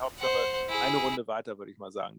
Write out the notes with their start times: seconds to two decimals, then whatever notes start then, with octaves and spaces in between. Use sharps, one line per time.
0.19 C5 F#5
0.69 E4 G#4